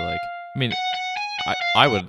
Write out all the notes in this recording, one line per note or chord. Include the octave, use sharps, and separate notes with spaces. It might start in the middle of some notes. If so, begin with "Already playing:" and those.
Already playing: F5
F#5
F#5
G#5
F#5
F5
F#5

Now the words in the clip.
like i mean i i would